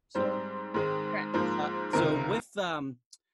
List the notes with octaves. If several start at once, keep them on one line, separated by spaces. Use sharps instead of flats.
G#2 G3 C4 C5
G#2 D#3 G#3 C4
G#2 F3 A#3 C5
C#2 C3 D#3 A#4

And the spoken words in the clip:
So, correct. Uh, so with um,